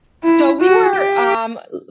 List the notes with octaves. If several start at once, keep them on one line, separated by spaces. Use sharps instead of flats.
E4
F#4
G4